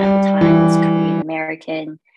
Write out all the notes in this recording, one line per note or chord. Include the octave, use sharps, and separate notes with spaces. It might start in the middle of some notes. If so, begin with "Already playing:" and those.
Already playing: G3
E3